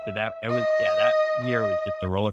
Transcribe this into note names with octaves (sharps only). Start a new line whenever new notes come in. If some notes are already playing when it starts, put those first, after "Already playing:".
Already playing: E5
D#5
D#5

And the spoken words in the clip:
so that it was, yeah, that year was just a roller